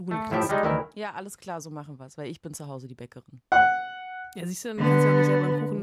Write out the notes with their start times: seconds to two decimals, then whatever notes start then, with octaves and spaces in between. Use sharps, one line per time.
0.11 A3
0.31 A2 F3 E4 G4 E5 G5
0.49 G3 G#3 D#4
0.63 D2 D#3 E3 E4 A#4
3.52 F#5
4.78 D3 B3